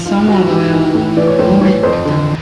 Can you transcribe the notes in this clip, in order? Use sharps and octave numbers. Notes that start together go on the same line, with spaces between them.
G#2 F4
D#3 F#4
G#2 G4
D#3
A2
E3 D5
C#5
A2 C5
E3 C#5
F2 C5
D3